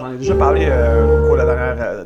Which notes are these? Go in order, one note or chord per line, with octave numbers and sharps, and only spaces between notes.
D2 G4
A#4